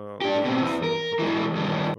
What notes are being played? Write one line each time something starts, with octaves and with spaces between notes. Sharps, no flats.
D4 G4
B2 C4
E2
A#4
E3 G#3
G2 D#3